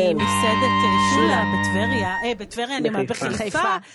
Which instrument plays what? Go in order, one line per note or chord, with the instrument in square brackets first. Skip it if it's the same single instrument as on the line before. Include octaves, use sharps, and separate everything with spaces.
[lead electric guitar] G2 [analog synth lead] A#5 [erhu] C6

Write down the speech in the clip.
ממסעדת אה, שולה. בטבריה, אה, בטבריה, אני אומרת, בחיפה.